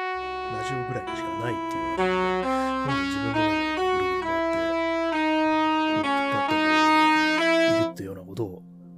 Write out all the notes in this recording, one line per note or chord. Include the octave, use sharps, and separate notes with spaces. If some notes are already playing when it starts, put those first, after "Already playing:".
Already playing: F#4
E4
F#3
C4
C#4
D#4
F#4
E4
D#4
C#4
D#4
E4